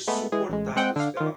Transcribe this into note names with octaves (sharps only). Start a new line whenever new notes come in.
G#3 A3 B3
E3 G#3 G#4
A1 G#3
G#3 C4 F#5 G5
D3 F5
D#3 F4